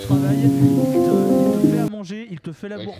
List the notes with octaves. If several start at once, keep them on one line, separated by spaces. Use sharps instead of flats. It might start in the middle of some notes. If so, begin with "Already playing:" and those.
C#3
C#3
C#3
C#3
C4
F4
G3
C4
G#3
D#3